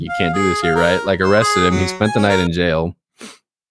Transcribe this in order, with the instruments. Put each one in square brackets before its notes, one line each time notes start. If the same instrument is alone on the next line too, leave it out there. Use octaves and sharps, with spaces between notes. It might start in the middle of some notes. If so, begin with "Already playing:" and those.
[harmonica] F5
G#4
F5
A#4
C5
G#4
F#3
G#5
C#4
A#4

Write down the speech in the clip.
You can't do this here, right?" Like arrested him. He spent the night in jail.